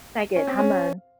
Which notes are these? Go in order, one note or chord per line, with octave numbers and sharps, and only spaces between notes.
C#4
C4
C#4